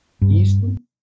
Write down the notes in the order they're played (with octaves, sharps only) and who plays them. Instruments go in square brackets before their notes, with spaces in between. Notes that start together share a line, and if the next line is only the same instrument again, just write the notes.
[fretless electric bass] G2